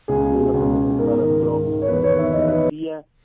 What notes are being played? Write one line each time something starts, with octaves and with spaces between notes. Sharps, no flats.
C#2 G#4
B2
C#2
B2
G#2 A#4
D#3
G#2
D#3
C#5
E2 B4
C#5
D#3
E5
E2 D#5
B4